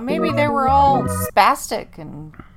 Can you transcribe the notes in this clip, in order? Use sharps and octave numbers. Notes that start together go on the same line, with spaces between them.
F#3 A#3
D#5
A#2 C#5 E5
A#3
D#2 D#5
C#5
C#3 F#3 B3
B4 D#5
F#2